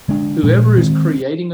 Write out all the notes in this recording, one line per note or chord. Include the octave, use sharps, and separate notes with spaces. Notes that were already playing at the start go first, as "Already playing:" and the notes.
D3 G#3 D4
A#2 F3 G#3
D#3 G#3 C4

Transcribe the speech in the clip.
Whoever is creating